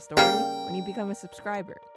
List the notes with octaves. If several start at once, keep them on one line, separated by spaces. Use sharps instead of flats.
C#3 G3 A#3 G5